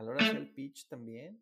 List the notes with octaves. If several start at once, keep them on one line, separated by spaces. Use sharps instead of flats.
A3